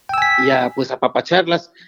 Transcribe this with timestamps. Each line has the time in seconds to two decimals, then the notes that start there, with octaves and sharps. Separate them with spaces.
0.09 G5
0.14 E6
0.18 G#5
0.22 B6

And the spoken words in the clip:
y a pues apapacharlas